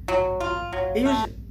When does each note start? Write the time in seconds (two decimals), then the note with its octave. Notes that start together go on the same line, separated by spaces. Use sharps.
0.08 F#3
0.40 F4
0.73 F#3
1.05 A3